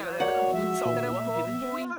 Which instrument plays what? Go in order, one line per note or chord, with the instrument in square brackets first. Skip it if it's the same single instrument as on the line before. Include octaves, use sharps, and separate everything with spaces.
[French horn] F#4 [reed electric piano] A#4 D5 [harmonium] C#5 [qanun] F#5
[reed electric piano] F3 G#3 [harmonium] E5
[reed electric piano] A#2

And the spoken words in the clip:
a galera salvou a vida de muito.